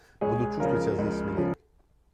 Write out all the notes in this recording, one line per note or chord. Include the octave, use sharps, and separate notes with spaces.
C#2 G#4 C#5
C#3 F3 C#4 F4 A#4
C#2
C#3 F3 C#4